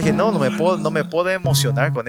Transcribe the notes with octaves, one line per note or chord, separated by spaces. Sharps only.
F3 G#3
C#3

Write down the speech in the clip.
dije, no, no me puedo, no me puedo emocionar con